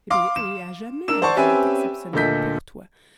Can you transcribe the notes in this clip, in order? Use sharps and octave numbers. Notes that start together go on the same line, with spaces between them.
F5 C6 D6
E7
D4 A#4 E6 E7
C5 D5 F#5 A5 C#6
C4 C#4 G4 B4 E5 G#5
D2 A#2 A4 D#5 G6 B6